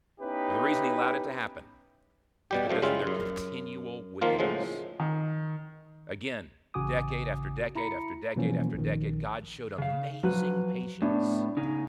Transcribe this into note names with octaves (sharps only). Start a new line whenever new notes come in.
B3 C#4 D#4 E4 G4 B4
B2 G3 G4
F#2 F3 A3
C#3 G3 G#3 E4 F4
F#2
D#3 F3 A#3 F4
A2 C#3 F3 F#3 G#3
D#3
A1 C#3 F#4 G#5 D6 D#6
E4 A#5 B5 C#7
B2 E3 F3 G3 A#3 C#4
A#1 D#3
C#3 F5
F3 F#3 B4
A2 B3 D4
C#3 C#4 D#4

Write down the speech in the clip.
Well, the reason he allowed it to happen is because of their continual wickedness. Again, decade after decade after decade after decade, God showed amazing patience